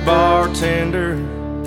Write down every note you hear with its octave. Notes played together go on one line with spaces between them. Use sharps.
F3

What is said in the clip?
Bartender,